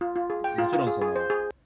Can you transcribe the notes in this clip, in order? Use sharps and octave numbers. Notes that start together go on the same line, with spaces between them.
F4
F4
G#4
G5
F4
F4
G#4
G#4
C5
G#4